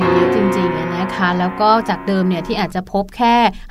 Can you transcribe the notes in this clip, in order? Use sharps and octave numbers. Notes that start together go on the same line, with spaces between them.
F#2 B2 F4 F#4 C5 C#6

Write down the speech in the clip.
เยอะจริงๆอะนะคะ แล้วก็จากเดิมเนี่ยที่อาจจะพบแค่